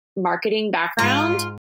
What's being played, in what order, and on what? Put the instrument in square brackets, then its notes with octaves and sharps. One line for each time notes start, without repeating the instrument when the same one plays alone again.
[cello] G#2 [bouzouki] F4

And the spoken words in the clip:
marketing background.